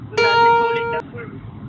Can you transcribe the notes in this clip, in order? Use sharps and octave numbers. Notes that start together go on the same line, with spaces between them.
A#4